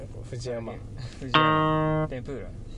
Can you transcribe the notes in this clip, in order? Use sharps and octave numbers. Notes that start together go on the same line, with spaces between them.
D#3